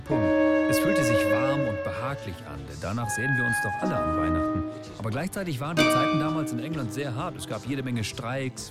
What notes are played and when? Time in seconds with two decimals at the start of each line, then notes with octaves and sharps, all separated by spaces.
0.12 D#4 C#5
3.00 G#5
3.81 B3 D#4 F#4 D#5
5.77 D#4 F#5 D6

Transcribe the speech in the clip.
Punkt. Es fühlte sich warm und behaglich an, denn danach sehen wir uns doch alle an Weihnachten. Aber gleichzeitig waren die Zeiten damals in England sehr hart. Es gab jede Menge Streiks,